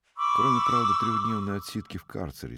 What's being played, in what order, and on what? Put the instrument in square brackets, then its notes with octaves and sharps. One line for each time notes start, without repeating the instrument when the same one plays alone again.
[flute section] B5 C#6 D6 E6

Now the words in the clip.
кроме, правда, трехдневной отсидки в карцере